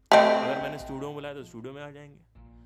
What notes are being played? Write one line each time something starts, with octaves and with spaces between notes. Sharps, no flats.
A3 C4 D#5